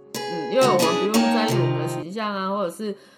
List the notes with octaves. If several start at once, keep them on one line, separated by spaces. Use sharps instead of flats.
G#4 B4
G#2 D3 F#4
C#4 D4 E4 F#4 G#4 B4
A#3 D#4 A#4 C#5 G5 A5
C3 D#3 F3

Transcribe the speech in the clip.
嗯，因为我们不用在意我们的形象啊，或者是